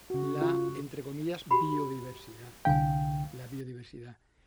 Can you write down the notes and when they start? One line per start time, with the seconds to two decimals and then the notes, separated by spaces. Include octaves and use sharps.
0.10 C#3 F#4
0.42 F4
1.51 F#4 G4 B5
2.65 C2 D3 F5 G5 G#5